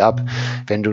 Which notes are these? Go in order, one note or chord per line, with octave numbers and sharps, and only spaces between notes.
B2
B2